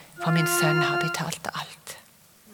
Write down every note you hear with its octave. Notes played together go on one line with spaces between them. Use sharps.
F4 F6